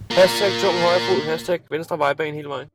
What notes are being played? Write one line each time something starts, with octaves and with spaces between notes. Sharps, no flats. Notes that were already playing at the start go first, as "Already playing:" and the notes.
A#3 F4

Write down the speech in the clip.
Hashtag tung højre fod, hashtag venstre vejbane hele vejen.